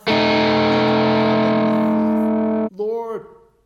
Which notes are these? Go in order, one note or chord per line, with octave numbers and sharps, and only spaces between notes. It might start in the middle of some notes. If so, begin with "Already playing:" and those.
A3 D#4